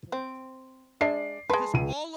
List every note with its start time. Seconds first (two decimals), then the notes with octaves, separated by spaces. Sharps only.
0.12 C4
1.01 G#3 D4 D5 E5 C7
1.50 G#3 B4 A5 C6
1.74 C#2 D#7